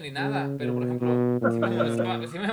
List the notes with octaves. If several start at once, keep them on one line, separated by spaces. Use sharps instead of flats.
C#3
B2
B2
A#2